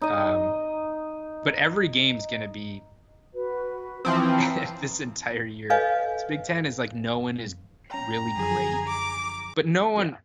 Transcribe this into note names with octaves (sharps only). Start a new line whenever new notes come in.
D#4 D#5
F#4 B4
E3 F3 C4 A5 D#6
G5
C#5 F5 A#5
A4 B4 C#5 D#5 F5 G#5
C#4 G5 A#5
F#2 D3 F3 G#4
D6